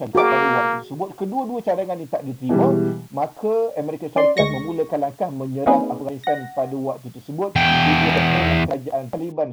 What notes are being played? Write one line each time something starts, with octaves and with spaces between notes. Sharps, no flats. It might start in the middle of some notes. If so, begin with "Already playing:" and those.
A#3 F#4 G#4 D6
B2 E3 G3 G#3
C#4 D5 C6
D2 G#3 C#6 A#6
A#3 C4 C#4 D#4 G#4 B4
F#5 A#6
E2 G5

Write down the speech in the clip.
Syarikat pada waktu tersebut. Kedua-dua cadangan ini tak diterima, maka Amerika Syarikat memulakan langkah menyerang Afghanistan pada waktu tersebut hingga jatuhlah kerajaan Taliban